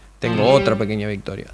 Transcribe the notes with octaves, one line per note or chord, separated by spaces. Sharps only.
F3
C3
G3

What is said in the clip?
tengo otra pequeña victoria.